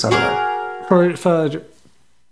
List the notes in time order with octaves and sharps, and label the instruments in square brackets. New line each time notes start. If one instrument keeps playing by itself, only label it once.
[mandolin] F#4 G#4 A#4 D6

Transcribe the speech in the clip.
sammanhang? För, för